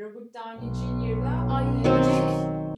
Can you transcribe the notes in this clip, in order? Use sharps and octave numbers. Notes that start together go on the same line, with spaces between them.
B1
D#3 F#3 C4